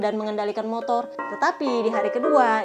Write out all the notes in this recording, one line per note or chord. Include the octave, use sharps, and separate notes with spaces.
C#5
D4 B4 E5 A#5 C6
G4 D#5 G#5 A#5 C6
C5 D5 E5 D6
C#4 F#4 A4 D5 C#6 D6